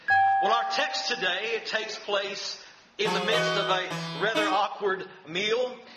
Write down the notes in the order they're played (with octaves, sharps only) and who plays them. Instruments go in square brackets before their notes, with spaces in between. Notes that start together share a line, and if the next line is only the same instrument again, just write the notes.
[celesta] G5 G#6
[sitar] F3 G#4
E3 F#4 D#5
E3
D#4 D#5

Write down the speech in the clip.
Well, our text today, it takes place in the midst of a rather awkward meal.